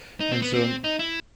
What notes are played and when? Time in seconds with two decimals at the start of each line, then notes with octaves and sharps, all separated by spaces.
0.20 D#4
0.32 C4
0.42 B3
0.53 C4
0.84 D#4
0.99 E4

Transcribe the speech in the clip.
and so